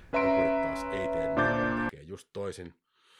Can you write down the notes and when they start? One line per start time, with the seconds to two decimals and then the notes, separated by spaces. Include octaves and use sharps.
0.13 C#4 B4 E5 A#5 C6 D7
1.37 A#2 D4 C5 D6 G6 A6